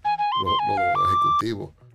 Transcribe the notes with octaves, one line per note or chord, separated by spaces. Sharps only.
G#5
G#5
C6
C6
G#5
F5
D6